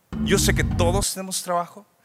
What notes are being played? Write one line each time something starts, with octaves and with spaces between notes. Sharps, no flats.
D2
F1
B1
F#1
F#1
A#2